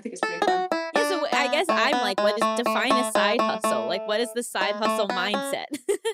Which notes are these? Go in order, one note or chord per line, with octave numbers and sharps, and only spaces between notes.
A4
G#4
F#4
E4
D4
B3
A3
B3
G#3
A3
A3
A3
G#3
A3
A3
G#3
A3
B3
C#4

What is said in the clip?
think it's pretty fun. Yeah, so I guess I'm like, what is define a side hustle? Like, what is the side hustle mindset?